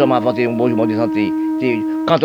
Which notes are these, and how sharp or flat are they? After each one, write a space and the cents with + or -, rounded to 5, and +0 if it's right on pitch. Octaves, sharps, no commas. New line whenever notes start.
D#4 +20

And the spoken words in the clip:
hommes avant, un bonjour, santé. Quand